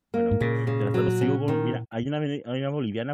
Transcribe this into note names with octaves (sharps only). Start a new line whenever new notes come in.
A#3
G#2
A#2 C#3
C#3
F#3
C#4
D#3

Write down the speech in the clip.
Bueno, pero hasta sigo con. Mira, hay una, hay boliviana.